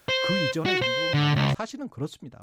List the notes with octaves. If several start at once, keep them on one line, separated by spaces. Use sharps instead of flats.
C5
F#4
C5
D3
C#2